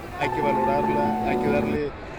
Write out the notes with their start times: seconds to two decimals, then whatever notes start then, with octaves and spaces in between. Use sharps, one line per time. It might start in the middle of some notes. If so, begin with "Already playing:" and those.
0.22 B2 A5
0.32 A5
0.42 A3 F4 A5
0.53 G#5
0.63 B2 A5
0.84 A3 A5
0.87 F4
1.05 A2 F#5
1.24 F#3 B3 D4 F4
1.46 A2